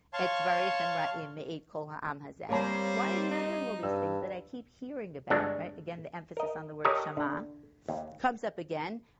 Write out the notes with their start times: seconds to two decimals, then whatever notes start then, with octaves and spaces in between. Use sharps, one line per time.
0.13 C#5 F5 A5 C6 C#6
2.49 G3 A#3 C4 C5 C#5 A#5
3.31 D#4
3.83 G2 E6
5.30 G1 G#3 D4 F#4 A4
6.37 A#4 D#5
6.85 G4 A4 A#4 C#5 D#5
7.17 D3
7.88 D#2